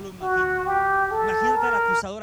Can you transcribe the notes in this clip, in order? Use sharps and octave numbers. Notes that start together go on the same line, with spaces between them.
F#4
G4
A4
A#4